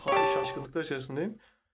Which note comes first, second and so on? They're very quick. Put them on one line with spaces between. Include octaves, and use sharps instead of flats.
C#5 G4 A5